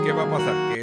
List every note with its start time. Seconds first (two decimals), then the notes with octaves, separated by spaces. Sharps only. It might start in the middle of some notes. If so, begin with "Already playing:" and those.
Already playing: D#3 F#3 G#3 G#4
0.08 A#3
0.24 D#3
0.38 A#3 F#4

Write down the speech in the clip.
¿qué va a pasar? Que